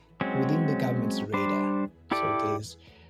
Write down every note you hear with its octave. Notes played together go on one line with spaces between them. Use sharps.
F#3 G#3 C4 C#4
G3 D4 C5
E4 G4 A4 D5